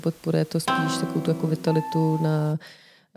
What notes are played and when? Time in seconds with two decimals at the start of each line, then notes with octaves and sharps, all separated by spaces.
0.68 E3 F#3 C4 G6
1.67 A5